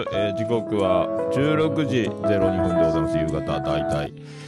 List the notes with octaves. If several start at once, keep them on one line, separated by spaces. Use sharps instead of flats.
C#5
E4 E5
G#2
G#3
E4
E4 E5
G#3 C#5
C#4 B4
G#2 C#5
G#2
C#4
G#2
G#3
E4 E5
E4
F#5
E4
E5
E4
E4
C#3
C#3
G#3
F#5
E4 E5
G#3 F#5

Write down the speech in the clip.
えー時刻は16時02分でございます。夕方、大体、